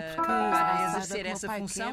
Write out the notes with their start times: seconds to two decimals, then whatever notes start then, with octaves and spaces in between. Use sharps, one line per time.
0.18 E4
0.29 F#5
0.40 G#5
0.52 E4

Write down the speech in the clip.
porque para exercer essa função.